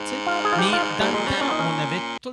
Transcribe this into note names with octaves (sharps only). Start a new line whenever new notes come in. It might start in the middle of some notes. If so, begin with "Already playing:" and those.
Already playing: G#2
F4
G#4
F4
G4
F4
G#2 G3
A#2 G#3
G3 C#4
A#2 C#4
D#4
C#4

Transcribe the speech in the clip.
tu sais. Mais dans le temps, on avait tout